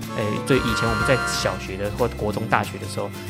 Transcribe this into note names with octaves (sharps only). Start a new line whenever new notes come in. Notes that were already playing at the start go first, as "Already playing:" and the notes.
A4 C#5
D#3 G3 F6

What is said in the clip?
诶，对，以前我们在小学的或国中、大学的时候